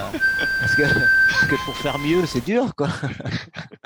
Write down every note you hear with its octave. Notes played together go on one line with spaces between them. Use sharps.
G6
C6